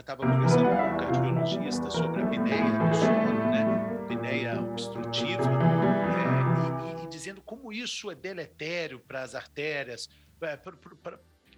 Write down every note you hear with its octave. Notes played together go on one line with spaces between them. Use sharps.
C3 A#3 A#4
E3 A#4
B3 B4
G3 F#5
F5
E4 E5
E2
C3 F4 F5
E3
E4 E5
G3
B3 B4
E2
E3 A#3 A#4
G3
A3 A4
A2
G#4
A2
E3 A4
G#4
G3 A3 A4
A2
A2
G3
A#3
A#2
A#2
G3
A#3
A#2
A#2
C3 G#4
E3
G3
F2
C3
E3